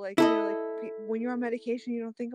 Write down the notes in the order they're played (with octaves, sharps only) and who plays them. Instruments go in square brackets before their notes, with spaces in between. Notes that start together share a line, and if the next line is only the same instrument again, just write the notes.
[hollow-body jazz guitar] E4 A4 D#5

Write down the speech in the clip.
Like you know, like pe- when you're on medication, you don't think